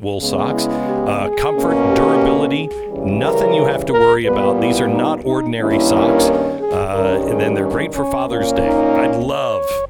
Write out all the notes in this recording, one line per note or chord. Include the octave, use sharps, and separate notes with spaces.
C#3 G#3 B3
E4
G4
G#4
B2 A#3 C#4
G4
G#4
C#3 E3 G3 C#4
A#4
A#4
A#2 G3 B3 B4
E4
D#4
D#4
G2 D#3 A#3 C#4 E4
G#4
G2 D#3 G3 C#4 A#4
G#4
C#4
C#4
A#2 A#3 C#4
D#4
C#5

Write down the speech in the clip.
wool socks. Uh, comfort, durability, nothing you have to worry about. These are not ordinary socks. Uh, and then they're great for Father's Day. I'd love